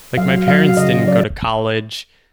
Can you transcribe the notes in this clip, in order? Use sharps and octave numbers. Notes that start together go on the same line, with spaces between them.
F#3 F5
F#3 F5
C#3 D#5
F#3 D5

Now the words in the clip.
Like my parents didn't go to college,